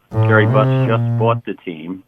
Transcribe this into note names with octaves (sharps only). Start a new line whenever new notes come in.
A2
C3
A#2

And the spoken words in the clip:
Jerry Buss just bought the team.